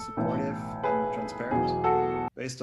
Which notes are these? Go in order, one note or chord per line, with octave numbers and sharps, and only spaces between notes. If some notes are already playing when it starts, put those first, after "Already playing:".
Already playing: A4
B1 A2 E3
G#4 B4
E1 E2 B2 F#3 G#4
F#4 A4